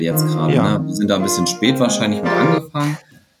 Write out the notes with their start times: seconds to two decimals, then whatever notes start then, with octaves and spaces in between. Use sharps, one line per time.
0.11 D3 D#3 F3 A#3 F4
0.64 D#3
1.17 A#3 D4 F4
1.65 C4
1.69 A#3
1.87 G#3
2.05 A#3
2.23 F3 G3 A#3 F4 G#4 D5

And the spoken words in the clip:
jetzt gerade. Ja. Ne? Wir sind da ein bisschen spät wahrscheinlich mit angefangen,